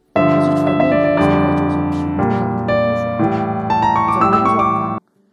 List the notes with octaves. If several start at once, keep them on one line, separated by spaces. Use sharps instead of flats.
G2 D3 F3 E5
E5
E5
D5
D5
F2 D3 G3 D5
A#2 G3
D5
A2 E3 G3
A5
A#5
C#6
D6
A2 G3 E6
E6
C#6
D6